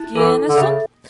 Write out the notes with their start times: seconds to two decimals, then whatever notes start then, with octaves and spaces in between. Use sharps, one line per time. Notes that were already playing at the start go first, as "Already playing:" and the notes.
Already playing: E4
0.15 E3 A4
0.49 D3
0.57 C#3 E5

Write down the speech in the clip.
¿Quiénes son?